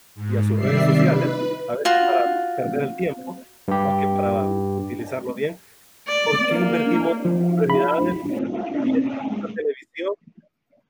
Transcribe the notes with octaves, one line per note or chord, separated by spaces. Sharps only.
G#2
C3 D#3 G3 D5 E5 C7
B4
F4 F#4
G2 G4
D5
A#3
F3
B5